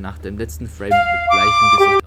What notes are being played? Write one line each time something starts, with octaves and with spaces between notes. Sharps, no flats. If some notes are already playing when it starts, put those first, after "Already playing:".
F5
D6
G4